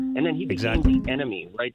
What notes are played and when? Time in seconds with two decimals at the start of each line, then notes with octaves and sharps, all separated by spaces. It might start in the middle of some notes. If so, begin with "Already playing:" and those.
Already playing: C4
0.74 C#4
0.84 C4
0.93 G#3
1.04 C4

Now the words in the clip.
And then he became Exactly. the enemy, right?